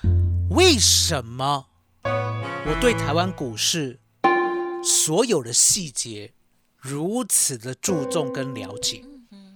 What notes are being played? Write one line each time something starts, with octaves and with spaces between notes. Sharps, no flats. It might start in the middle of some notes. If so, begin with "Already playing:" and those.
F2 F4
A2 B3 C#5
C#3 F3 C#4
F1 E3
A2
F4 G5
C4 B4 C#5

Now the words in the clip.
为什么我对台湾股市所有的细节如此的注重跟了解？